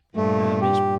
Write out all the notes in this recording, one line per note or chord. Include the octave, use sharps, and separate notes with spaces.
G2 A#2 A3
G4